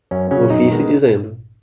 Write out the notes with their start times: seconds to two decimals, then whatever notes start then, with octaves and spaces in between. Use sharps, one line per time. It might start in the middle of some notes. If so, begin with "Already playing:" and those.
0.11 F#2 C#4
0.31 C#3 F#3 C#4
0.50 F#2 D#4
0.71 D#3 G#3 B3